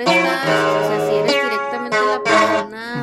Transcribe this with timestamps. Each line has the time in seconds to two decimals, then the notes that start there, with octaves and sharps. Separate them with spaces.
0.06 F3 E4
0.43 D#2 G#2
1.28 C#4
1.92 G#3
2.25 G2 A3